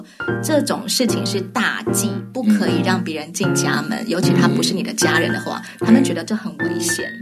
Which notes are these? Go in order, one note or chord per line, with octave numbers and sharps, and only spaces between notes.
F6
A#2 G3 G6
A#2 G3
A#2 G3
A#2 G3
C#3 F3 F6
C#3 F3
A#2 F3 G6
A6
G6
A#2 F3
A2 F3 A6
A6
A#6